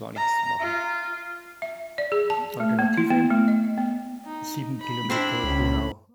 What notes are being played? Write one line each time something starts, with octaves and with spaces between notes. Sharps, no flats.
A#5
F4
E5
D5
G#4
A5
A3
A#3
E4
B3
A3
D#5
B3
D#4
B5
C4 D4 E4
C#2